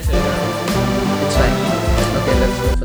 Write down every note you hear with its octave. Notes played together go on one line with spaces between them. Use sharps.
G2 D3 F3 D5
A2 F3
E2 B2 G3
G2 D3 G3
E2 C3 G3 E5
A2 F3 E5
A2 F3 D5
B2 G3 B4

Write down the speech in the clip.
set it up? It's fine. it? Okay, let's go for